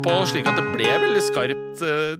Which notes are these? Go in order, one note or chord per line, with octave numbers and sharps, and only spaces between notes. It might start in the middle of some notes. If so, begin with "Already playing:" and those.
Already playing: C#3
B2
G#3
G#4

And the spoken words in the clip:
på slik at det ble veldig skarpt, eh,